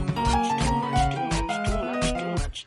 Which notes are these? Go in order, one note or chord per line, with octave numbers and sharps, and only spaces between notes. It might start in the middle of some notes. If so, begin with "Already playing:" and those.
Already playing: C#3 F#3
A#3 A#5
G#5
C#3 A5
A#5
C#3 B5
F#5
F5
E3 G5
A#5
G#3 F5
E5
B3
D#5
F3 F5